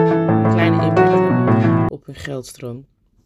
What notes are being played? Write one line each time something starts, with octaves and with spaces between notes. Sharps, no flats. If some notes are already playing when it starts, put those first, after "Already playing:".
Already playing: E3 A4
E3
A2
A2
E3
E3
F#3 F#4
F#3
B2
A2
E3